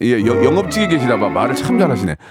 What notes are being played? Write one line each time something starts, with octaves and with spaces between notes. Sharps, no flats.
G2 C3 A3 C#4 A#4
D#2 D4 E5
A3 C#4 F4 F#4 A4
C#4 D4 F#4
F#3 B3 C4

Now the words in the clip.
예, 여- 영업직에 계시나 봐. 말을 참 잘하시네.